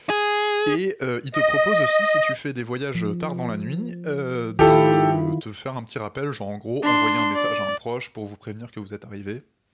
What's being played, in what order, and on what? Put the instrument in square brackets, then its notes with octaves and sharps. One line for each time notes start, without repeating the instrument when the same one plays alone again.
[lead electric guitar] G#4
[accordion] D#5
[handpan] F3
[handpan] D#3 E4 F4 [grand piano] G4 A4
[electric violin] D4 C6
D5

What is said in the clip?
Et euh, il te propose aussi, si tu fais des voyages tard dans la nuit, euh, de te faire un petit rappel, genre en gros, envoyer un message à un proche pour vous prévenir que vous êtes arrivé.